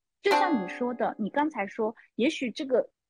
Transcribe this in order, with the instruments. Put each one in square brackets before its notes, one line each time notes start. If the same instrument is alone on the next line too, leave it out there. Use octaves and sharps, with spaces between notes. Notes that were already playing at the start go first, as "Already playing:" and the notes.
[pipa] C4 D4 F#4 G#4